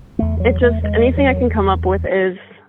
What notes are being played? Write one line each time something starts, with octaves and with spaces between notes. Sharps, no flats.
E2 C#3 A3
F#3
A3
G#3
F#3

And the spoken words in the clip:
it just anything I can come up with is